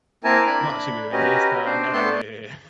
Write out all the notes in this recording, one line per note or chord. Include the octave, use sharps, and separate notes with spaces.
A#3 C4 E4 A#4 G#5 A5
D4 B5
C#4 F#4 G4 A#4 B4 D#5
C4 D4 C5
A3 B3 D4 A4 A5 C6